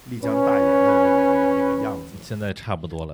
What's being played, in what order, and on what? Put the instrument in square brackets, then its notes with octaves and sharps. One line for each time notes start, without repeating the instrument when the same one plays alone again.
[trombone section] C#4 B4